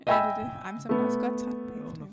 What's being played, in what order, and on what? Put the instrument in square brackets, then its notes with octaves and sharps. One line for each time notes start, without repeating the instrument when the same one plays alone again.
[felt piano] D#5 E5 G5 G#5 B5 E6
A3 B3